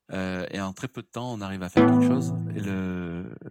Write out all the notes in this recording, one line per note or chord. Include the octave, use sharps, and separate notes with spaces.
A2 E3 B3